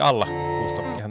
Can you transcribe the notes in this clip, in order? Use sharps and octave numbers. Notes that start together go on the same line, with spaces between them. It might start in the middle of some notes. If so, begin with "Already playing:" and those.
F2 D3 A#5